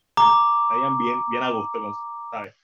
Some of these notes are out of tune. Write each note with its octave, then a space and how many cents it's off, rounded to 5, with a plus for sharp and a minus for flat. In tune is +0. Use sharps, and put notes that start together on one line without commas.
A#5 +0 D6 +0